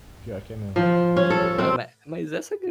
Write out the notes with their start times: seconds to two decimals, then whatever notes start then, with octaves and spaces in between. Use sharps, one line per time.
0.76 F3
1.16 C#4
1.30 A4
1.58 C4